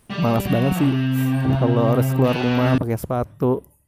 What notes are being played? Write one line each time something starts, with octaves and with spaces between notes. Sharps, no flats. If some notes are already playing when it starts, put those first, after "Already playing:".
G3
F#3
C3
B2
C3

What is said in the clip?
Malas banget sih. Kalau harus keluar rumah pakai sepatu